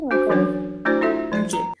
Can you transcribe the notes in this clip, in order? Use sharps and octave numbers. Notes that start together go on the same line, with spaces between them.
D4 F#4 C5
E3 F#3 C#4 D4 C#5
A3 D4 E4 F#4 C5 D5
E4 F4 A4 E5
F3 D5
A#5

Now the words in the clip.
Donc, euh, ok.